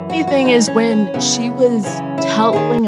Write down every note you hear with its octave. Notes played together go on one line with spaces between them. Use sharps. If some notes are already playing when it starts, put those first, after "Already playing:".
Already playing: F#2 E3
F#4
F#4
F#2 E3 D#4
C#4
C#4
F#2 C#3 E3 B3
F#2 C#3 E3 C#4
E4
D#2 D#3 G#4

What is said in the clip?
thing is when she was telling